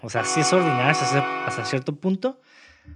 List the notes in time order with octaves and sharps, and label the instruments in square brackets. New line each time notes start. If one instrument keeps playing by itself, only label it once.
[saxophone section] C#3 E3 F#4 F#5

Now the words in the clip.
O sea, sí es ordinario hasta, cierto punto.